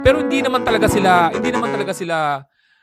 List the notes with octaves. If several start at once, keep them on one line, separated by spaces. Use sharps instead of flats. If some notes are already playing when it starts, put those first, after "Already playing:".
Already playing: C#4
F#2 B3
C#4
E4
B2
A2 B3
B3
A2
B2 E3
A2 C#3
B2 F#3
A2 A3
B2
A2
F#2 B3
E2
A2
C#3